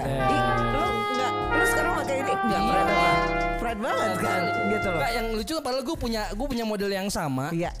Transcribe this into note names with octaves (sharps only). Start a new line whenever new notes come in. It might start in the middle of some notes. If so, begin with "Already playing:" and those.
Already playing: A#2 F3
G4
G#4
G#2 F3
A#4
G4
G2 E3
F4
F4
G#2 F3 E5
F5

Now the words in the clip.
Yes. Ih, lu nggak, lu sekarang pakai ini nggak Iya pride apa? lah. Pride banget kan, Kali. gitu loh. Nggak, yang lucu padahal gue punya gue punya model yang sama, Iya.